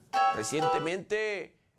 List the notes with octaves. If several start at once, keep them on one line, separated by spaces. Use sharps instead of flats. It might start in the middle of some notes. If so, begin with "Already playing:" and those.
C#5 E5 G5 C#6
G4 B4 E5 G5